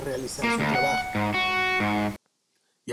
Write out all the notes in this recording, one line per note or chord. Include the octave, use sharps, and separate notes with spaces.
A#3
D2
F#5
G#2
F#4
G#2